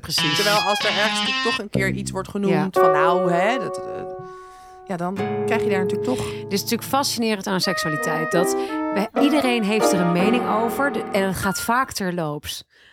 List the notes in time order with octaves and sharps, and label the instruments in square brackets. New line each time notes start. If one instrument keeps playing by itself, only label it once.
[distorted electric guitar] E3
G#5
G#3 C#5
G#3
C4
[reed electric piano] C2
[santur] F#4 [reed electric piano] C#5 D6
[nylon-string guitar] A2 C#3 G#3 G#4 F#5
[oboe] D#5
[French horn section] A#3 B3
C4 E4 G4
[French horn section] D#4 [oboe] A4
[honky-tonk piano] A#3 B3 C#4 E5
F#4
D4 D#4 F4 G#4 A#4 D5
A2 F#3 G#3 B3
F6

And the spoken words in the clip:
Precies. Terwijl als er ergens natuurlijk toch een keer iets wordt genoemd van, nou, hè, dat, eh, ja, dan krijg je daar natuurlijk toch. Dit is natuurlijk fascinerend aan seksualiteit. Dat bij, iedereen heeft er een mening over. de- en het gaat vaak terloops.